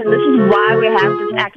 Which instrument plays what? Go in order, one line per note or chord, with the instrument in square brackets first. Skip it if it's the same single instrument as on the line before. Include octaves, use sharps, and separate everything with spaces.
[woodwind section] C#3 F3 A3 F4 G#4
C#3 F3 A3 F#4 A4
C#3 F3 A3
C#3 F3 A3 F4 G#4
B2 A3